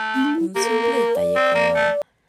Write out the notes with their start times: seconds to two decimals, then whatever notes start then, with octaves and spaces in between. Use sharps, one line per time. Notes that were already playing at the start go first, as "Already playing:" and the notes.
Already playing: A3
0.15 C4
0.25 D4
0.35 E4
0.55 A#3 G4
0.65 A#4
0.69 A4
0.82 A#4
0.95 A#4
1.16 D5
1.36 C4
1.55 A#3
1.75 A3